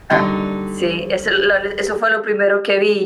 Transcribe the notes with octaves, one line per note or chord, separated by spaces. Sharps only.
D#2 D3 F#3 G3 D#4 G5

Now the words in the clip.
Sí, eso, eso, fue lo primero que vi.